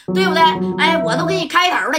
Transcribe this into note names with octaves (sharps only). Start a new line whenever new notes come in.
F#3
F#4
F#3
F#3
F#3
E4
E3
E4